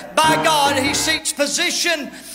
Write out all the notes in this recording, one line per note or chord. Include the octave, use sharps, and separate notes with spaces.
D2 D#3
G2 D4
C2